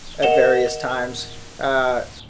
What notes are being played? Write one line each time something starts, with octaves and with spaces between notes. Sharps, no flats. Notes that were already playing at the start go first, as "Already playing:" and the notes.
A#4 D#5 F#5 E7 F7 G7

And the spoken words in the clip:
at various times uh,